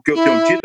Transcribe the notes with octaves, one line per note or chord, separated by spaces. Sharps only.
E4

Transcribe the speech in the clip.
que eu tenho dito